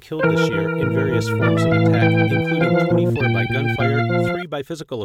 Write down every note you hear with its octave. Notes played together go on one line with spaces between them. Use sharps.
C5
E3 A#4
E3
A2
A2
E3 D5
E5
A2 F5
F5
E3 G5
E3
F3 F5
A#2
A5
A#2 G5
A#2
A#2 F5
F3